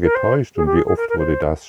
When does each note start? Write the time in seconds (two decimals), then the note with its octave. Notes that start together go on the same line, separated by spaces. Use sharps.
0.03 A#4
0.15 C5
0.56 G#4
0.66 G4
0.76 G#4
0.86 G#4
0.97 A#4
1.09 A#4
1.18 C5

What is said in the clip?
getäuscht und wie oft wurde das